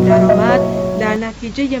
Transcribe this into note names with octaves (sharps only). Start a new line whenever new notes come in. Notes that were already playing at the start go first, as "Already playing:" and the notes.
Already playing: B2 F#3
E5
D#5
C#5